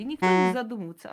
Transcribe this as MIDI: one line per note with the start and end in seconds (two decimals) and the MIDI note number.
0.22 0.49 54